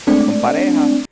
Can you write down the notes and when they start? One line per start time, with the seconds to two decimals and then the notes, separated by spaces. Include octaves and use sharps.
0.07 G#3 A3 C4 D4 D5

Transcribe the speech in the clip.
con pareja